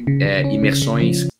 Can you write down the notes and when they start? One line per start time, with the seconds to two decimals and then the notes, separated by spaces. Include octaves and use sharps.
0.07 C#3
0.26 C#3
0.44 C#4
0.63 C#3
0.82 C#3
1.01 F3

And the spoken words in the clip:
é, imersões.